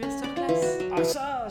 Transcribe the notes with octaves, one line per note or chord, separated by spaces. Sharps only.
C#4
D5
F4
E3
F#4
F#3
E3